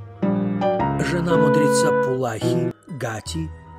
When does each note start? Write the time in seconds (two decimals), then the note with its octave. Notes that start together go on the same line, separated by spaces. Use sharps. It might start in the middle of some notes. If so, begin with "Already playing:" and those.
0.22 A#1 G3
0.61 F#3 D5 G5
0.79 C#2 A#5
1.30 C#3 A3 B4
2.41 B2 E3 F3